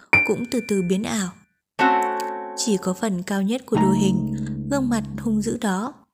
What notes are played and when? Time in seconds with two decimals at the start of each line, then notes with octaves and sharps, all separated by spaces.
0.13 D7
1.79 A3 C4 C#4 F#4
3.74 C#2 A3 D#4 G#5 A#5